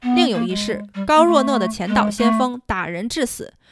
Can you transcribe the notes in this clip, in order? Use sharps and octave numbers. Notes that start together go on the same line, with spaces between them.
B3
A#3
G#3
G3
A#3
A3
G#3
A3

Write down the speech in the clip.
另有一事，高若讷的前导先锋打人致死，